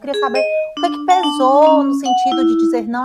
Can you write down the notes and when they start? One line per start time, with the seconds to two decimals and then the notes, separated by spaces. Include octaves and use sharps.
0.14 G#4
0.35 D#5
0.77 D4
1.10 A5
1.23 D4
1.67 C#4
2.06 F#5
2.32 E4